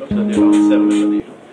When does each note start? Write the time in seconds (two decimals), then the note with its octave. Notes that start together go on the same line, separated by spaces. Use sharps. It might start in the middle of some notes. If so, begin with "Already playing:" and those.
0.11 G#3
0.37 D#4 G#4